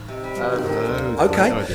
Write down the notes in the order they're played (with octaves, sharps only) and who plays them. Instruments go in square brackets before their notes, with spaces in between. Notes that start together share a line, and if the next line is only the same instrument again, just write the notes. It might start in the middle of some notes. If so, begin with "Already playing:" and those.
[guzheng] C3 [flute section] C5 D#5 G5
[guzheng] G3
F3
D#3
D3
C4
A#3
[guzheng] D4 [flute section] A#4 D5 A5